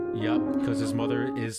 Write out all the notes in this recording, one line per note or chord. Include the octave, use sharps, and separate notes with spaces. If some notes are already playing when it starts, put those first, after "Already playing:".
Already playing: F4 G4
D#4
C4
C#4
G#4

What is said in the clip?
Yep, because his Oh. mother is